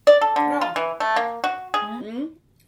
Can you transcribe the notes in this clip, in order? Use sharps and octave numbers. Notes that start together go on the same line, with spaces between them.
D5
A4
D3
F4
E3
A3
A#3
F#4
G#4